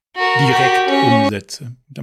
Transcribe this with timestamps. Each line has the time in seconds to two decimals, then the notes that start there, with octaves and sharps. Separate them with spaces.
0.16 F#4 A#4
0.48 F#4 G4
0.87 C#4 C#5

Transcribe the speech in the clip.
direkt umsetze,